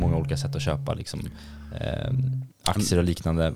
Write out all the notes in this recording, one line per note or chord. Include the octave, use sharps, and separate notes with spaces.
C#3
D2
C3